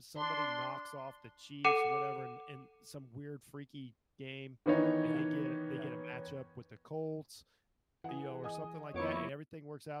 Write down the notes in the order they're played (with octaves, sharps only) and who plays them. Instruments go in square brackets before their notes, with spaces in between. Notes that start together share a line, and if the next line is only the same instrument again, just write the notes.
[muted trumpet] D4 [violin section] C6
[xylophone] A4 F#5 D6 C#7 D#7 E7
[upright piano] D#3 E3 B3 D#4 C#5
[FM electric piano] E3 G#4 [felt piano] F#5
[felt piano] D#5 G#5 D#6
[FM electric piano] F2 D6 C#7 [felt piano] A#3 B3 [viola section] E4 C#5